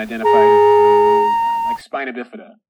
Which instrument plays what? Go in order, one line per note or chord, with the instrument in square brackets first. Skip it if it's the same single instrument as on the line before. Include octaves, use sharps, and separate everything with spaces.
[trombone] G#4 [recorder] A#5